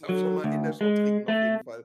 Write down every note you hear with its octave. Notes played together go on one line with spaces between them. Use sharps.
F#3
D2
G#3
A3